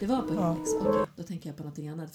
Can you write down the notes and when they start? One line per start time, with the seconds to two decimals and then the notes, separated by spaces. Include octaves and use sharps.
0.17 D#4 B4
0.66 A4
0.84 G#3 C5 C#5